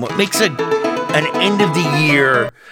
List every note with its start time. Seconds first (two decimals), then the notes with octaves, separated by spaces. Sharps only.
0.09 E3 G#4
0.34 B3 E4
0.59 E3 A4
0.71 A4
0.84 B3 E4 A4
0.96 B4
1.09 E3 C5
1.22 B4
1.34 B3 E4 A4
1.47 G#4
1.59 E3 G#4
1.76 A4
1.84 B3 E4
1.93 F4
2.09 E3 D5
2.34 G#3